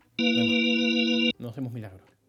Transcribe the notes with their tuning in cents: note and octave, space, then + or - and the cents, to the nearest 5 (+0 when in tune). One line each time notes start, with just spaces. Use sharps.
A#3 -5 E4 +0 B4 +0